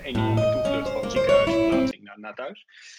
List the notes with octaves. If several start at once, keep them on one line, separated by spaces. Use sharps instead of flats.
A2
D#5
C#4
C5
A#3
C5
C#5
E4
C4